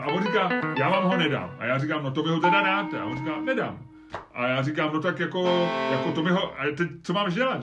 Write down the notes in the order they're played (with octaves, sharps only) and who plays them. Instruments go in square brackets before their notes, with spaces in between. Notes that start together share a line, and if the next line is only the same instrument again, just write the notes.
[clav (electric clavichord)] A4
B4
B3
D#3
A5
C#5
B3
[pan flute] D#4 [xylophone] A5
[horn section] C3 A3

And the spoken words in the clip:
a on říká, já vám ho nedám. A já říkám, no to vy ho teda dáte. A on říká, nedám. A já říkám, no tak jako, jako to mi ho, a teď co mám dělat,